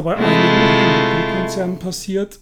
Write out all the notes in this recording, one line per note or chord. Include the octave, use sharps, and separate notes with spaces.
C3 G#3 A3 E4 F4